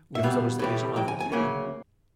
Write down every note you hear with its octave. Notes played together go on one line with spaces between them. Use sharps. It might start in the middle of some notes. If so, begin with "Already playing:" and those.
E5
C2 B2 G3 B3 F5
A2 E3 G3
G#2 F3 G5
G#5
G#5
D2 C#3 F#3 A#3 C#4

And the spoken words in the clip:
Mais vous enregistrez les gens avant qu'ils rient